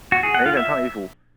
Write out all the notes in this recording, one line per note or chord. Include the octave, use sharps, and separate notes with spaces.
F#4
G#4
F#5
F4
E5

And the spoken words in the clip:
就是每一个人烫衣服。